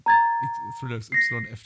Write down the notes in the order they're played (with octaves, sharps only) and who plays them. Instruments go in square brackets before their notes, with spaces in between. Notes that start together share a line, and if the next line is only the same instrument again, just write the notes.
[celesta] A#5 G#6 A6
A#6 C7